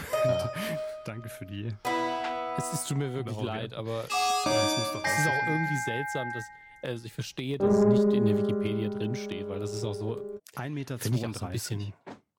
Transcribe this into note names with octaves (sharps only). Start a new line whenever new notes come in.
D#5
B3 E4
G#4 F#5 D6 E7
D#4 C#5 D6
G#5 G6 A#6 C7
G3 G#3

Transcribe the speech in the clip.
Ja. Danke für die. Es ist tut mir wirklich leid, aber aber es muss doch Es ist auch irgendwie seltsam, dass also ich verstehe, dass es nicht in der Wikipedia drin steht, weil das ist auch so ein Meter ich auch so ein bisschen.